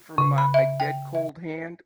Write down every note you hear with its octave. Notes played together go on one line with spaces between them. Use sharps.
C#3
B5
E5
G5
E5